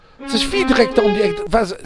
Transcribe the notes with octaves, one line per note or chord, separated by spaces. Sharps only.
C#4
C4
G#4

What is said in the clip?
Das ist wie direkt da um die Ecke. Was?